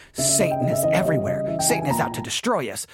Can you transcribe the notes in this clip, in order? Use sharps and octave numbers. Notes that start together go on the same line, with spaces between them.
C#3 E5
E5
C#3 D#5
G5
C#3 D#5
E5
E3 D#5
C#5
G3 D#5
C#3 D#5
E3 E5
G5
E3 G#5
G#5
A#2 A#5
A#5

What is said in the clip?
Satan is everywhere. Satan is out to destroy us.